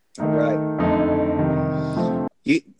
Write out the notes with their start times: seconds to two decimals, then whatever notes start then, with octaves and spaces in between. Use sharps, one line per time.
0.20 D#3 A3 D#4
0.79 F2 D3 A3 D#4 A4
1.37 C3 D#3 G3
1.96 D3 F3 A3 C4 F4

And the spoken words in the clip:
All right. You